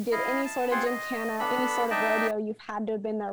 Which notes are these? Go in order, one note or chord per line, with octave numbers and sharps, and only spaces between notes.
E4 D#5 F5
A5
C4 F4 G#4 F#5 C6
D#5
B3 D4 A4 B5
D4 D#4 D#5 E5 G5 A5